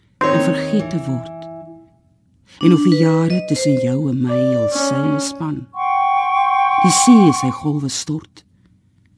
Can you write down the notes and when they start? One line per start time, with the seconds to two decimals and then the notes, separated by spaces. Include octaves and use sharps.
0.21 D#2 C4 D#4 C#5
0.79 E3
2.61 D4
2.92 B4
3.30 D#5
3.56 C5
4.27 D5
4.72 C#4
5.74 F#5 G5 C6 C#6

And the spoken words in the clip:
en vergeet te word. En of die jare tussen jou en my al seile span. Die see sy golwe stort